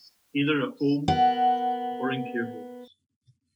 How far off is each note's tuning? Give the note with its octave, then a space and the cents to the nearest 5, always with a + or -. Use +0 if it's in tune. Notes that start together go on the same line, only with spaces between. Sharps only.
B3 +0 A#4 +0 F#5 +15